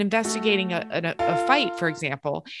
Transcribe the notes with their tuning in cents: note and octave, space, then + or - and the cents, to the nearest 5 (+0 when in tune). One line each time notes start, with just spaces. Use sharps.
A3 +0 F#4 +0
F4 -10 A4 +45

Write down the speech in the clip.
investigating a, a, a, fight, for example.